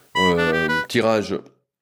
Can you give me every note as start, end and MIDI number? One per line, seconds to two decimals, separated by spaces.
0.15 0.29 83
0.37 0.50 62
0.52 0.67 67
0.68 0.80 71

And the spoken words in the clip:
euh, tirage